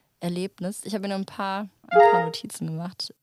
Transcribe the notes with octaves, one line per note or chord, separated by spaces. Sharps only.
G#4 A#4 F5 A#5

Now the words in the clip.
Erlebnis. Ich habe mir noch ein paar, ein paar Notizen gemacht.